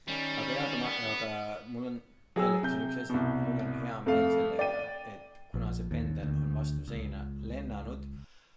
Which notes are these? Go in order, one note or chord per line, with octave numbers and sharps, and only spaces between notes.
D#3 G3 C#4
B3
F#3 G#4 G5 E6
C3 G6
C2 B2
F2 A3 A4 F5
D5 G5 D#7
A#1
D#2
D2
C#2